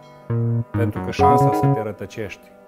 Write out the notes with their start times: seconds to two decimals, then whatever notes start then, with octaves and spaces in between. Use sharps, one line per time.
0.30 A#2
0.74 G#2
0.96 F#2
1.19 F#2 G#4 C#5 F#5 B5
1.29 B2
1.41 C#3
1.52 D#3
1.63 C#3